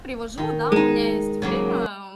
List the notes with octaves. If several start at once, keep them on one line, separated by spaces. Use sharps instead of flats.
D#3
G#3 D#4
C#3 F#3 A#3